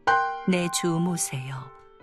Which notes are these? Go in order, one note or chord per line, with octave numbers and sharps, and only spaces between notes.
A#4 G5 C6 F#6 G6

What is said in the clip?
내주 모세여